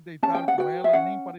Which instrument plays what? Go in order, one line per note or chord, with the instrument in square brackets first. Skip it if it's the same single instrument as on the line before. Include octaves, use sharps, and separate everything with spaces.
[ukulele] C#4 A5
G5
F#5
F#4 B4 G5
E5
C#4 F#5